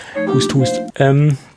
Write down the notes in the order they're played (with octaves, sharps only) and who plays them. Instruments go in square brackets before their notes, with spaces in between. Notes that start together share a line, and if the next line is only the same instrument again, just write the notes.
[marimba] F3 A3 D#4 [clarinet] C#5
[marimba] A#3 D4 F4 [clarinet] G4
[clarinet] C5 [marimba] F5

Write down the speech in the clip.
hust, hust. Ähm,